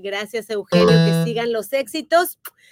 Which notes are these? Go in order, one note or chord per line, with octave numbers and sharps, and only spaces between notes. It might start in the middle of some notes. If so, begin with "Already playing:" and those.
F3
F2
E3